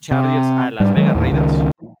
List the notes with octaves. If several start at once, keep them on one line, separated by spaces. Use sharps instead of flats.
C3
G#2 G3
D#3 F#3 G#3
D#2 A2
C#2 D#3